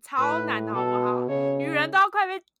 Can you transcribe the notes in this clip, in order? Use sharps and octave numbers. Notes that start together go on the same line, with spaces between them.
A2 B4
B2 A4
C#3 C#5